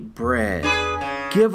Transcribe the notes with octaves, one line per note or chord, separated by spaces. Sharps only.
E2
D4 G#4 B4
C#3